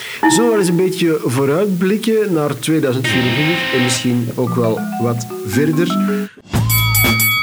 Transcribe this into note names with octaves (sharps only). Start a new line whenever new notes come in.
D#4 E4
C4 D#4
F3
E5
G#3
F#5
F#4
B3
D4
G3
G#4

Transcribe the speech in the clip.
Zullen we wel eens een beetje vooruitblikken naar 2024 en misschien ook wel wat verder?